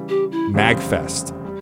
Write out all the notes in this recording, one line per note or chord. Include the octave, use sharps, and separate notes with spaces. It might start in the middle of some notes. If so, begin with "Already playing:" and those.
Already playing: C#3 E3 G3
G4
E4
F1 E2 C#3 G3 C4
G3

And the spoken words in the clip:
MagFest